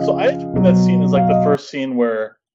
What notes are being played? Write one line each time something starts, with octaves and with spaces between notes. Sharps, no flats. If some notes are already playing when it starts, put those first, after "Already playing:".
Already playing: C#3 F3 D#5 F5
B2 F#3
F5
D#5